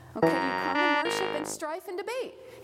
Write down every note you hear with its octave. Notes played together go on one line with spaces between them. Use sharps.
F#2 E3 A#5
D4 A#5
G#1 A#4